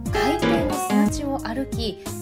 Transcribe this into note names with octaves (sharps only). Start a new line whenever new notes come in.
G4 G#4 E5
E3 A#3 C#4 G4 B4
F2
F#4
G#3